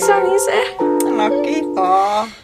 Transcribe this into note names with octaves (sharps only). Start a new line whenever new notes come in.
G4 B4 C5 A5 A#5 F6
D4 F4 A4 B4 A5 A#5